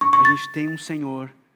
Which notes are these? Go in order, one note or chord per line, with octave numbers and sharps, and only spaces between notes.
C#6
C#6
A6